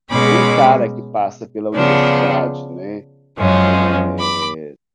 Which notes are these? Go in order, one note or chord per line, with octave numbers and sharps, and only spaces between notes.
B2 G#3 C#4 B5 D6
C#3 F3 B3 D4
F#2 F3 G#3 C#4
B5 D6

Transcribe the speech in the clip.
Tem um cara que passa pela universidade né, é,